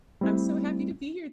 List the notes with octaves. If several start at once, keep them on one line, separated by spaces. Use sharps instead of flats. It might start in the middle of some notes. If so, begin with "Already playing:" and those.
G3 A3 C4 E4